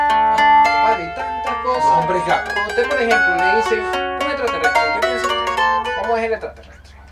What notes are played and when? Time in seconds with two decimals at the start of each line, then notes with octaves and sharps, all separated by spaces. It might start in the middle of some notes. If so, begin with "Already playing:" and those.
Already playing: D4
0.10 A3
0.38 D4
0.65 A4 F5
0.92 A4
1.19 A4
1.47 A#3
1.74 D#4
2.02 A#3
2.29 G#4 F#5
2.46 G5
2.50 G#5
2.56 G#4
2.69 G5
2.84 C4
2.91 G5
3.11 C#4 F#5
3.39 A4
3.66 F#4
3.93 C#4
4.21 C#4
4.47 C#4
4.64 F#5
4.75 D#4 F5
5.02 F#4 E5
5.24 C#5
5.29 A#3 D5
5.47 C#5
5.57 A4 C5
5.85 A4 B4
6.04 B4